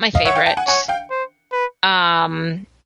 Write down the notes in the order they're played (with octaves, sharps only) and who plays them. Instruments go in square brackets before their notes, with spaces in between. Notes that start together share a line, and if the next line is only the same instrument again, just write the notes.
[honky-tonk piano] D#5 F5
[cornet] C#5 [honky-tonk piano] E5 F#5
[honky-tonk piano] F5 G5
G5 A5
F#5 G#5
[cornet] C#5 [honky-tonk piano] F#5 G#5
[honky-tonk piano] F5 G5
[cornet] C5
B4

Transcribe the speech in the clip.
my favorite. Um